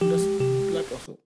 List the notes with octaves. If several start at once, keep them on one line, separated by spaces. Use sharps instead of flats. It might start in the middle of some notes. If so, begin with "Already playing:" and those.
F3 G4
G#3
C3 G4
G#3